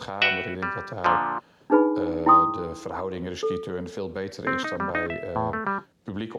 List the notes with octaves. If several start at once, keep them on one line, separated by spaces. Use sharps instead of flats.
F#4 B4 E5 F#5 G5
G3
A#2 D3 F3
D4 D#4 G#4 B4 G#5 B5
E4 G5 C6 D#6
A4
C4
D#4
G3
D#4
E5
A2
A3
G3